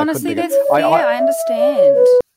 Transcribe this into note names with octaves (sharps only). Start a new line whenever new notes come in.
D4
E4
C#5
D5
E5
D5
E5
E5
D5
C#5
B4